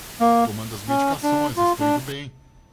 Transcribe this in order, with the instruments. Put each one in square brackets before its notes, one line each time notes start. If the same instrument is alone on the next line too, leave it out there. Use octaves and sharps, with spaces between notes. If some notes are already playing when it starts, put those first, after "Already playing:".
[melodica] A#3
C#4
D4
F4
D4